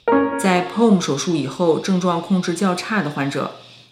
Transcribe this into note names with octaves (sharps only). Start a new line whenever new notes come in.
C#4 A#4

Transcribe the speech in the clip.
在 POM 手术以后症状控制较差的患者，